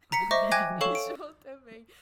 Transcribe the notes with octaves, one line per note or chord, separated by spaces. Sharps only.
A#5 B6 C#7
C5 D#5 E5 C#6 D6 A#6
G5 G#5 D6 F#6 G#6 A#6
A4 C#5 F5 C#6 E7 F#7
D7